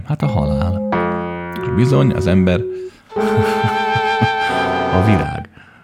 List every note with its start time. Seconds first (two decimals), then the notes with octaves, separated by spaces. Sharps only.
0.22 G#3 C5
0.92 F2
1.57 F#4
3.16 G#3 A3 A4 G5
4.48 F#2 C3 B3